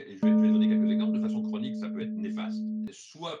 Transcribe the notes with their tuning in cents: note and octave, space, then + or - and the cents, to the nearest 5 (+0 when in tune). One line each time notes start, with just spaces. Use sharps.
A3 -35